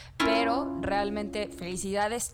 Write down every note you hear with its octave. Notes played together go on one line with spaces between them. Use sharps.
C#4 E4 F4 A#4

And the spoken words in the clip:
pero realmente felicidades,